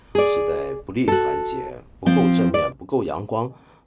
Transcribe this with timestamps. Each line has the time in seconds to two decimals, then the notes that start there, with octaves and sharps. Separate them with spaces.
0.15 G#4 D5
1.08 F#4 A4
2.06 F3 C4
2.54 D5